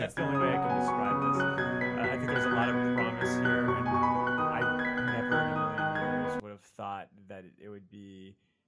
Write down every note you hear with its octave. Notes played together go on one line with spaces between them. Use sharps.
C#3 G#6
D#6
F#3
F#5
B3
G#5
B3 C#6
D#6
C#3
D#6
F#3
F#6
B2 G#6
B3 B6
B2 B6
B3 G#6
F#6
D#6
B2 F#6
G#6
B3
F#3 B6
B2 G#6
B2 F#6
B2 C#6
G#5
B2 C#6
B5
B3
F#6
D#3 D#6
B3 F#6
G#6
B3 B6
F#6
B3 G#6
D#3 F#6
D#3 D#6
D#3 F#6
G#6
B3
B3